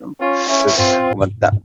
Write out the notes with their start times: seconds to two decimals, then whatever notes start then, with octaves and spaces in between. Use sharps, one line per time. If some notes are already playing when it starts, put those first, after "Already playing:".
0.20 C#4 F4
0.49 C#4 E4
0.66 E4
0.78 C4 F4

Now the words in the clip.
No? Comandant,